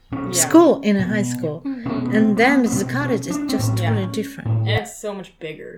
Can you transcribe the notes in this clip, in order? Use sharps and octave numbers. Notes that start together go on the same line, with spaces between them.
B2 C#4
B2
B2 C#4
B3
C4
A#3
B3
B3
B2 C4
C#4
D4
C4
A2 C#4
A2